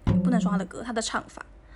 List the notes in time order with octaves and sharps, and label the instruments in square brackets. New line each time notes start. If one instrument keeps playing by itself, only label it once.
[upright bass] F3 F#3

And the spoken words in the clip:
不能说他的歌，他的唱法，